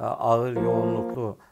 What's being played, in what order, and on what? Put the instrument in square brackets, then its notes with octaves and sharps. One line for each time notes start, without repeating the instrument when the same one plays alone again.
[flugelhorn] F3 [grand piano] A#3